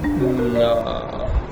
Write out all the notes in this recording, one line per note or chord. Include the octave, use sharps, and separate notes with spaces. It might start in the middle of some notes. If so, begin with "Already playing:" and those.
D4
F#4
A#4
D5